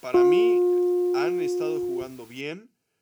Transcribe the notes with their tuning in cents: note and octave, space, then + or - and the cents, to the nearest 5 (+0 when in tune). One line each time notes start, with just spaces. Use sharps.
F4 +35